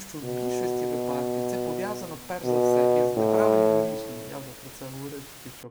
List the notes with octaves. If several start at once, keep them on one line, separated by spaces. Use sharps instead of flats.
B2
B2
A2